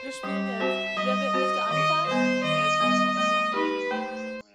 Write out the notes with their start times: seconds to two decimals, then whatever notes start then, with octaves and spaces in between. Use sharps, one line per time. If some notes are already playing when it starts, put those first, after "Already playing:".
Already playing: C5
0.23 G3 G4
0.60 C4 F#4 C5 E5
0.97 G3 D#5
1.33 C4 F#4 C5
1.70 D#3 D#5
2.07 G3 B3 C5
2.43 D#3 D#5
2.80 G3 B3
3.17 A3 D#5
3.54 D#4 G4 B4
3.91 A3 C5